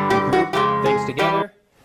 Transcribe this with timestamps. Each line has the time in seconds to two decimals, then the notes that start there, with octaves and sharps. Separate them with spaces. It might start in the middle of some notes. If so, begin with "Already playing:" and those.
Already playing: G2 D3 G3
0.10 G4
0.33 F#4
0.53 F2 C#3 G#3 G4
0.86 G#4
1.18 E3 G3 G4